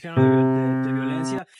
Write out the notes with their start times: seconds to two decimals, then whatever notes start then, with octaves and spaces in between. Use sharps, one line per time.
0.16 C3